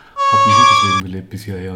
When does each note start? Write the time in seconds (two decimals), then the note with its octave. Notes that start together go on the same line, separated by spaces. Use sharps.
0.18 C#5
0.50 D6 G#6